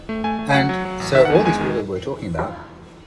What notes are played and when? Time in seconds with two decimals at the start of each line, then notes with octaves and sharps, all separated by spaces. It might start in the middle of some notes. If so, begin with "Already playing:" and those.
0.09 A3
0.24 A3 G#5
0.39 A3
0.54 F#3 F#5
0.69 F#3
0.85 F#3
1.00 A1
1.15 D#3 E5
1.25 F#5
1.30 E2
1.35 G#5
1.45 G#3 G#5
1.61 D#3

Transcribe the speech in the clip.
And so, all these people that we're talking about,